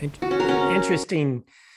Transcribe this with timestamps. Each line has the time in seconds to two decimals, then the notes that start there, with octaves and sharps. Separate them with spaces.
0.22 F#4
0.31 C#4
0.40 A#4
0.49 C#4